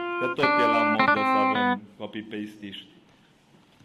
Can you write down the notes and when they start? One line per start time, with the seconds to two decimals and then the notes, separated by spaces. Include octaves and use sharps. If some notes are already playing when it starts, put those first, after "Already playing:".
Already playing: F4
0.43 D4
0.99 C4
1.08 D4
1.16 C4
1.55 B3